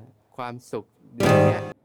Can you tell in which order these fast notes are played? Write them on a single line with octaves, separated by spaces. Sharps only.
G3 E2 D#3 G#2